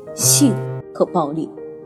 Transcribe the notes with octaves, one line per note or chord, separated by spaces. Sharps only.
C3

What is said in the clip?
性和暴力。